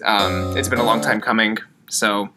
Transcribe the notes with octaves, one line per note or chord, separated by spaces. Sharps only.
F#2 F#3 C4 D#5
D3 A3 C4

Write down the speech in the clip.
Um, it's been a long time coming, so